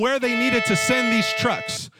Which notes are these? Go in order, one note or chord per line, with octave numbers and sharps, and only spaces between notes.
A4 E5